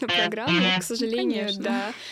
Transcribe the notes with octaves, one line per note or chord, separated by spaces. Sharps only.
F3
F3
F#3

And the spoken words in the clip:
на программу. К сожалению, ну, да.